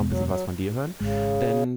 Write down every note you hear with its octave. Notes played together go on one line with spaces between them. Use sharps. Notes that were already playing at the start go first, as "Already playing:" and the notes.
Already playing: E2 B2 G#3 B3
F#3
F#3
G#1 G#2 C#3 G#3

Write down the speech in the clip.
auch ein bisschen was von dir hören, denn